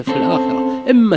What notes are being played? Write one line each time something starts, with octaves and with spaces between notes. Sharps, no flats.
C4 C#4 A4 C5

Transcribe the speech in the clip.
في الآخرة إما